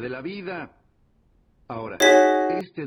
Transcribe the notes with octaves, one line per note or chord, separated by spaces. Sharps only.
D#4 F#4 G#4 C#5 B6